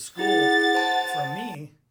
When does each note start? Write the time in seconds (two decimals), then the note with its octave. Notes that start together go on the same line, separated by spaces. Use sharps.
0.19 E4 G#4 F#5 A6
0.75 C5 A5